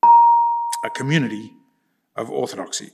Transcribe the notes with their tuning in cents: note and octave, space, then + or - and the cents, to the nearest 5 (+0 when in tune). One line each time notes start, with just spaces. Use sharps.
A#5 +10